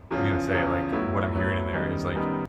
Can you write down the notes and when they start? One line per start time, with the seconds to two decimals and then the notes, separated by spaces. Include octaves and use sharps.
0.11 E2 C#3 F3
0.51 E2 C#3 F3
0.92 A2 F#3 B3 E4
1.33 A2 F#3 B3 E4
1.74 F#2 D#3 G3 B3 D#4
2.15 F#2 D#3 G3 B3 D#4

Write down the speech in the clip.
gonna say like what I'm hearing in there is like